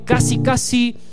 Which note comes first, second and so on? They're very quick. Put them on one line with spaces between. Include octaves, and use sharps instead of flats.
D#3 A#2 D3